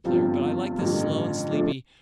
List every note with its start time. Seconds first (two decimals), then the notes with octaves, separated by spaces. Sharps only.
0.04 G1 G2 F3 C4 F4
0.78 A1 G2 D3 F3
1.51 F3 A3 D4